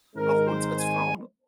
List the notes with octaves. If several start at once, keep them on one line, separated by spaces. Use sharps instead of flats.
G#2 D#3 G#3 C4 A#4
C5
G#5